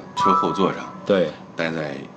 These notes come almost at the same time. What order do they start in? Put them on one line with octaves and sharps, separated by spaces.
B5 D6 E6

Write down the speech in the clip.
车后座上，对，待在